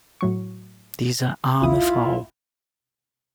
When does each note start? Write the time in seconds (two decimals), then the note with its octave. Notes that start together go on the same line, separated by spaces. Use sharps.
0.21 A2 F#3 C#6
1.62 B1 E2 E4 F4 D#6